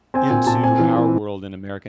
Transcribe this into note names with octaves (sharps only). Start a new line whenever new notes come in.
C4 G#5
A#2 G#5
A#2 A5
C4 G#5
E3
E3